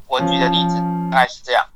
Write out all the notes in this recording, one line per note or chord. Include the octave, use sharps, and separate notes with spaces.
F3 C#4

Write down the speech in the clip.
我举的例子大概是这样。